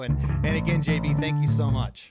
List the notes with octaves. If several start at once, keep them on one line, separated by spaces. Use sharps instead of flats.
C#2 D3
D3
G2 E3
A3
A1 G3
D3 F#3
A1 E3
D3
D4
D3
A2
B1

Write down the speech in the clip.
And and again, JB, thank you so much.